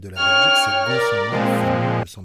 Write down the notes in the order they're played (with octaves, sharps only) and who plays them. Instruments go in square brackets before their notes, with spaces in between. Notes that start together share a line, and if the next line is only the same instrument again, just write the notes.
[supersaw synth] C#5 [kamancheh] G5 F6
[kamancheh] A#4 [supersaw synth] D5
[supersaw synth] A#2 F3 G#3 [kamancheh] C4